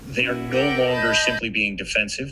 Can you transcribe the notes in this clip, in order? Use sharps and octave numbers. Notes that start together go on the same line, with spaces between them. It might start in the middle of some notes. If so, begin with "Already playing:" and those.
C#4 E4 F#4
A#4 D5 E5 F#5 G5
D#5 A5 B5 G6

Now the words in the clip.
they are no longer simply being defensive.